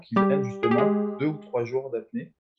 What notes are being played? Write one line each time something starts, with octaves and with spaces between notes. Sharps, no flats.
G3 G4
G#4
G4
G#3 G#4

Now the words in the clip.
qui viennent justement deux ou trois jours d'apnée